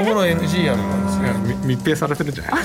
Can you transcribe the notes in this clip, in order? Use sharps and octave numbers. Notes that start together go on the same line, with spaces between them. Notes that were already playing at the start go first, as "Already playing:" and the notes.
F2 G3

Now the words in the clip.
お風呂 NG やったんですよ密閉されてるじゃない。